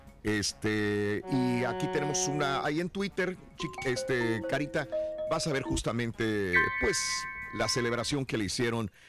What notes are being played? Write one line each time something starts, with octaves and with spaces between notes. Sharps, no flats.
F#3
F#4
G5
C5
E4
C5
D#5
D#5
E4
C6 G6 A6 B6 C#7